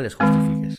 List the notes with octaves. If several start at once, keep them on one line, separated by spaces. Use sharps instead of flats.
D#3 G#3 C4